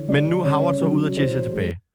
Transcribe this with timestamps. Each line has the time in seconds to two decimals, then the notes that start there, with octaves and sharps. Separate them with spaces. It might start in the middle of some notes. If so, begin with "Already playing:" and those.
Already playing: D3 E3 C#5
0.08 G3 D5
0.44 C#3 C#5
0.81 F#3
1.17 E3 C5
1.53 G#3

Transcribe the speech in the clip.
Men nu er Howard så ud, og Jesse er tilbage.